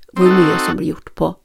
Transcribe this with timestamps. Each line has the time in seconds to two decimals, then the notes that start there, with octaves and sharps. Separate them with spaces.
0.16 C4
0.21 D#4
0.26 A4
0.30 F#4